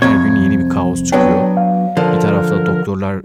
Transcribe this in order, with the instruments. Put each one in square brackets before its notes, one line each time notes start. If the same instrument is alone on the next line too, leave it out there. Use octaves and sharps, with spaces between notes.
[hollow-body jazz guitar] C2 F2 C#5 [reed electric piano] C4 G#6
[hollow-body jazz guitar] F#3 B3 D4 [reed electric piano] C#5 G5
[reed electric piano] F5
[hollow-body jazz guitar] D3 F3 [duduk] A#4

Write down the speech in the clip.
her gün yeni bir kaos çıkıyor. Bir tarafta doktorlar